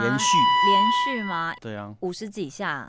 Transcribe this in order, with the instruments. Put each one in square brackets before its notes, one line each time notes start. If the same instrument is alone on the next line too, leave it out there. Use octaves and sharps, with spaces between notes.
[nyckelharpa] B5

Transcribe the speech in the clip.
连续连续吗？对啊，五十几下。